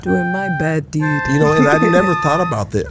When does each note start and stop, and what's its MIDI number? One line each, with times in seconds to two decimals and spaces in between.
0.07 0.71 79
1.02 1.36 72
1.02 2.62 81
1.46 2.56 87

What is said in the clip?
doing my bad deed. You know, and I never thought about that.